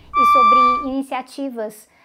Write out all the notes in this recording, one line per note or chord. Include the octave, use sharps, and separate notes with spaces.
D6